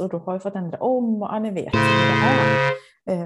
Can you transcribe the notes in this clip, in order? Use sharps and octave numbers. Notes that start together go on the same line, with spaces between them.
A2 C#3 C5